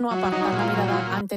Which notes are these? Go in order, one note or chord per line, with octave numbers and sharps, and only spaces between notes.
F#3
F#3 D#4
A#2
F4
F#3
F4
A#2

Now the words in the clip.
no apartar la mirada ante